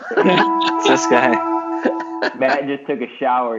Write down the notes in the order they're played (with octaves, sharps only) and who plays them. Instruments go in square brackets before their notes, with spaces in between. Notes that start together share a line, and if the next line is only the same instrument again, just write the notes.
[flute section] E4 F#5 A5 B5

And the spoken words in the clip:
it's this guy. Matt just took a shower.